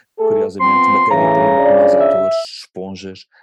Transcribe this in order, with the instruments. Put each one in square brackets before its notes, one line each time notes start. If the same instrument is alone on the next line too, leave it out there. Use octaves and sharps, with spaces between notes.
[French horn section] A3 G#4 A4
[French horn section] F3 B3 C4 [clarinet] C6
[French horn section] A2 E3 [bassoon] C#3 [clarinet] A#5
[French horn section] F3 D4 D5
[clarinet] E5